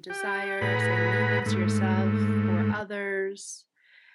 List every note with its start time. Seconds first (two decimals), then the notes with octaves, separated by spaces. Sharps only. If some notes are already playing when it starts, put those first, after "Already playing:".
0.10 G4 G5
0.61 A2 G#4 B4 F#5 A#5 B5
1.46 G#2 A3